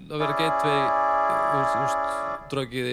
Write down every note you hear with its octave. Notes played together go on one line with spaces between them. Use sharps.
C#4 E4 G#4 D5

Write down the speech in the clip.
að vera gateway úst, úst, drögið